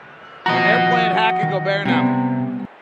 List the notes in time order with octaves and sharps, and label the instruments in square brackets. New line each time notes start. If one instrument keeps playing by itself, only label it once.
[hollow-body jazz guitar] D#2 F3 A#5 [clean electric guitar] F#4 D#5
[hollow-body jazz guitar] D#3
[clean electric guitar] C3 [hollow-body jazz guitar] G3 B3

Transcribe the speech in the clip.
And they're playing hack and Gobert now.